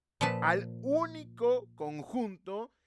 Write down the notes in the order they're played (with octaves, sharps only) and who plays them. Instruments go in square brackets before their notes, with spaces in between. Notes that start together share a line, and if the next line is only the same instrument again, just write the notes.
[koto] A#2 F3 B4 A5